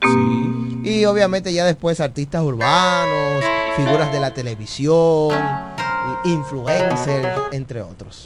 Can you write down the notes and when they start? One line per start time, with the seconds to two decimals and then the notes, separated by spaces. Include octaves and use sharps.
0.02 B2 A#3 C4 G4
2.61 C#5 B5 G6 A6 C7
3.41 E4 A4 C6 A#6
3.86 E4 E5 F5 C6
5.30 F#3 A3 C#4
5.78 A#4 C5
6.67 D#3
6.79 F#3
6.90 B2
7.08 A3
7.23 F#3
7.36 G#4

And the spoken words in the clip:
Sí. Y obviamente ya después artistas urbanos, figuras de la televisión influencers, entre otros.